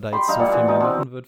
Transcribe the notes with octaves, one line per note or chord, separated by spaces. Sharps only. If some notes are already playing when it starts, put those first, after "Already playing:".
G4 B5 C6
G3 D#4 F5
A#2 D5 F#5
E3
B2 D#4
B2 C4